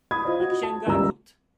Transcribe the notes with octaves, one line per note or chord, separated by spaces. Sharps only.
B5 D#6 G#6
F4 C5 D#5
F#4
A5
F#1 C#2 G3 A#5 E6